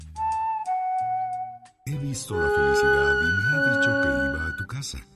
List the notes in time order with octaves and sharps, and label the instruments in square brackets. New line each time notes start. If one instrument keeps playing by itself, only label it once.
[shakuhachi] A5
F#5
[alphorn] G#4 [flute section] F#6
[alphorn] C#4